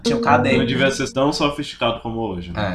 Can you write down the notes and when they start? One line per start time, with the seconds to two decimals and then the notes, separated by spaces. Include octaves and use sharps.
0.06 A#3 B3 A#4
0.29 G#2 B3 B4
0.51 F#3 A#3 A#4